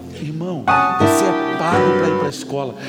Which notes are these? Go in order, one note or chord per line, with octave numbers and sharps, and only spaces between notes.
C#4 F#5 G#5 A5 C#6 D#6
D4 E4 G4 A#4
G2 F#3 A#3 B4